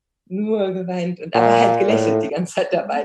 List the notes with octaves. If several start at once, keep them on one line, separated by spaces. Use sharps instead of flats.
A#2
A2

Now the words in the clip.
Nur geweint und aber halt gelächelt die ganze Zeit dabei.